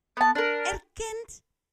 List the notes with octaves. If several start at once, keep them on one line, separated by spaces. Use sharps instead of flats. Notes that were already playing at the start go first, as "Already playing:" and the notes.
B3 A5
D4 A#4